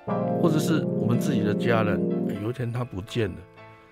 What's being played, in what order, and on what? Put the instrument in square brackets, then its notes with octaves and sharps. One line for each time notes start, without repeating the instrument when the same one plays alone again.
[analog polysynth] A#2 C#3 F3 G3 G#3 A#3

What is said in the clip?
或者是我们自己的家人，有一天他不见了，